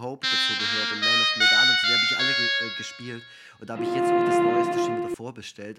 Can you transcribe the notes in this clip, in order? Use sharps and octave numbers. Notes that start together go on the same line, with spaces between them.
C4
A#3
D#5
F#5
F5
C#5
F4